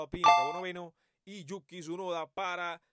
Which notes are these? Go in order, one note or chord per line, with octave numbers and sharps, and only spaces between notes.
F5 A5 D6